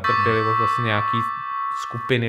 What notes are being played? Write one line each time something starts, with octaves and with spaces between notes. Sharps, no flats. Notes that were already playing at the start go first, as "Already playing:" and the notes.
C#6 D6 E6 G6 A6 B6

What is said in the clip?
mm-hmm. trpělivost vlastně nějaký skupiny